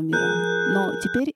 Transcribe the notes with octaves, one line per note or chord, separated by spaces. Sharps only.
F3 G#4 A#4 F#6 G6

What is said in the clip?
мира. Но теперь